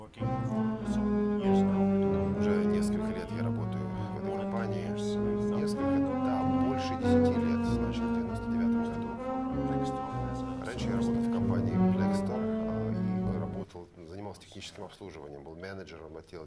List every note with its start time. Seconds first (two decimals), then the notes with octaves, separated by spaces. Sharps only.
0.18 C2 A#2 C4
0.48 A3
0.79 B1 B2 G#3
1.42 G1 G2 G3
1.73 G3
2.04 F1 E2 C#3
2.35 G#3
2.66 A#1 A#2
2.97 A3
3.28 A#1 A2 A#3
3.59 F#3
3.90 G#1 G#2
4.21 G3
4.52 A1
4.57 A2
4.84 G#3
5.15 B1 A#2
5.76 F#1 F#2 C#3 C#4
6.07 C4
6.38 G1 F#2 C#3
7.00 F#1 F#2 C#3 B3
7.32 A#3
7.63 B1 A#2
7.95 A#3
8.25 A#1 G#2 A#3
8.87 G#1 G2
9.19 C4
9.49 C#2 C#3 C4
10.11 B1 B2
10.73 C#2 B2 A#3
11.36 A1 G2
11.67 F#3
11.98 G#1 G#2 G3
12.28 A3
12.60 A1 A2
12.91 F#3
13.22 G#1 G#2